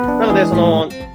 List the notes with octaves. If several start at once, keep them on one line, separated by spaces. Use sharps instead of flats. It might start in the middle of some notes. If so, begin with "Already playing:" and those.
Already playing: B3 B4
D4
E3 G#3 G#4
A2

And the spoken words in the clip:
なので、その、